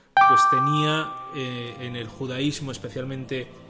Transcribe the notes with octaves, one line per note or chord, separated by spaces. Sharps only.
G5 D6